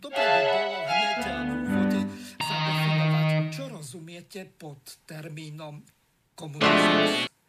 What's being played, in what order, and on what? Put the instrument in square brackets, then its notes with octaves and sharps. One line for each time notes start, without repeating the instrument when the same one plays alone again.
[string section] G#4 C#5 E5 F5 A5 F#6
E5 F#5 B5
E5 F5 G#5 F6
D2 B3
G2 B3
[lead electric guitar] D#3 A#5
[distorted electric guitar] B2 [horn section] F3 G#3 A3 [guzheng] C4 F#4 E5 [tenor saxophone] D4